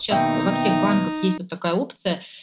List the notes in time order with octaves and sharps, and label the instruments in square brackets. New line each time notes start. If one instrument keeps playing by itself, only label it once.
[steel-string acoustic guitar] D#2 B2 [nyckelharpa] D#4 [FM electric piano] E5 G5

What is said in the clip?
Сейчас во всех банках есть вот такая опция